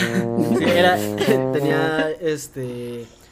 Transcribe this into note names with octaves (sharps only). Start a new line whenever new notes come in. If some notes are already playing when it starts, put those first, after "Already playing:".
Already playing: A#2
G2
G#2
C3
C#3